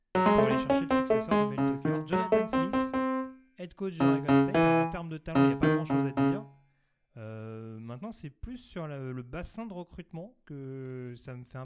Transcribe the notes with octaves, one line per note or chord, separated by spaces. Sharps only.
F#3
G#3
A3
C4
C#4
C4
A3
G#3
C#3
D#3
F#3
A3
C4
C4
C4
C#3
C#3
E3
C#3
D#3
C#3
C#3